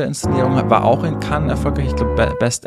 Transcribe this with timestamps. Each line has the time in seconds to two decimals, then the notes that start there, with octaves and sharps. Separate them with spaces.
0.23 G#1 F3
0.87 G3 C4 C#4
1.29 D2
1.85 B4